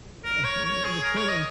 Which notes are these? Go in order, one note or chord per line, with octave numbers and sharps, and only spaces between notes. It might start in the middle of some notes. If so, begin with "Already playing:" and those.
A#4
C#5
C#5
G#4
A#4
C#5
D#5